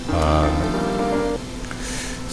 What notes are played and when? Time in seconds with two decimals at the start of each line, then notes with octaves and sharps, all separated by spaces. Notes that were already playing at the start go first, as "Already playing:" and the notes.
0.08 D#3
0.26 D#3
0.43 D3 F3
0.60 F3 A3
0.74 G3 A#3
0.99 A#3 D4
1.12 A#3 D4